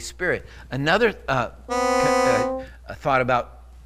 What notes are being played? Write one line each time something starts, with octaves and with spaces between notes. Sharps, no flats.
B3 C4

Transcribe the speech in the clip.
Spirit. Another uh, uh, thought about